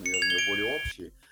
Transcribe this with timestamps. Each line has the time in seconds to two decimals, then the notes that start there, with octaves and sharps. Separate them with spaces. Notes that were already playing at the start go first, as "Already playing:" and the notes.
0.06 C#7
0.14 F7
0.22 G#6
0.30 G7
0.38 D7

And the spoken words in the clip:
наверное, более общий.